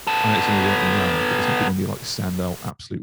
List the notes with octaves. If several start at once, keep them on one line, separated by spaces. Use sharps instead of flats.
B3 A4